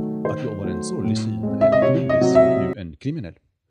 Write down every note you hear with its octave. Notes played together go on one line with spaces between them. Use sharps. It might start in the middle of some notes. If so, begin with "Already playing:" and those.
Already playing: D#3 F#3 A3
D#3 C5
F#3 A3
A2
G#3 C4
E5
D#5
C3 C#5
D#5
F#3 C4
E5